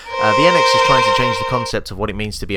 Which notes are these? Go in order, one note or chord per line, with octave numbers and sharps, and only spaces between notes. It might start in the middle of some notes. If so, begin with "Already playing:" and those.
A#4 C5